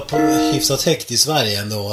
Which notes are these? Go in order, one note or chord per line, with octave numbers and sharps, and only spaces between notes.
D#4 A#4 F5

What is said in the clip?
på, hyfsat högt i Sverige ändå.